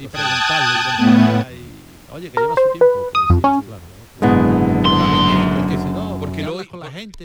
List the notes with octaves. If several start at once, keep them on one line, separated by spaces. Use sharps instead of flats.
G5 A5 D#6 F#6 G#6
A2 B3
A#4
C5
B4
D#6
F2
C#4
F#1 G#2 B2 D3 G#3 B3 E4
F#2 C6